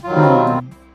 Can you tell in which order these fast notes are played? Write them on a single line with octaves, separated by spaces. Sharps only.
F4 F#3 D#3 G3 C4